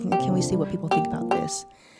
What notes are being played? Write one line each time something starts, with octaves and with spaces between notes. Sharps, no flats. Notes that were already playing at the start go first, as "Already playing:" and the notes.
Already playing: A#3
G4
C3
D3
F3
G3
A#3 G4
A#3
F3
G4